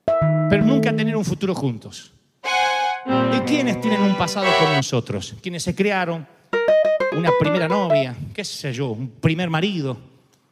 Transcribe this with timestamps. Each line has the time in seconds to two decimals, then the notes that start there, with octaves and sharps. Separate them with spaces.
0.08 E5
0.22 D#3
0.61 A3
2.45 C5 F#5 G#5
3.07 A#2 G3 C4
3.42 B2
3.83 G3 B4
4.43 G4 A#4 C#5 E5 F#5 B5
6.53 A#4
6.68 D#5
6.85 D#5
7.00 C5
7.12 G#4
7.27 B4
7.44 D4
7.57 A#4
7.70 B4
7.90 E5